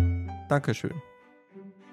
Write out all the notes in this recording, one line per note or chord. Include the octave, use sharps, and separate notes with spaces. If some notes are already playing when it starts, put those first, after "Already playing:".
Already playing: F2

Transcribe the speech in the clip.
Dankeschön.